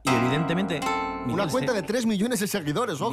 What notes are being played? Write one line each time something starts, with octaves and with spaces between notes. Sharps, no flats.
F#2 A#3 C4 E4 D#5 E5
C4 A4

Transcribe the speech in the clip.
Y evidentemente. Una cuenta de 3 millones de seguidores, ojo.